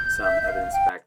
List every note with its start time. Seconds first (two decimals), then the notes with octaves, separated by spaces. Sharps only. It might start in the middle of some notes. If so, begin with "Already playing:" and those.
Already playing: G6
0.23 E5
0.42 E5
0.48 F5
0.73 G5